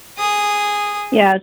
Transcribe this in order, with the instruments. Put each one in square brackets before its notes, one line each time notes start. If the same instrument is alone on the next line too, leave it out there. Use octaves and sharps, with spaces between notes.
[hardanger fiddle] G#4 D#6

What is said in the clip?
Yeah.